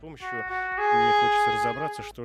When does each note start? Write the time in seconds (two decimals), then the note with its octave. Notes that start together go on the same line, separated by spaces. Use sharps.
0.22 F#4
0.50 F#4
0.78 G#4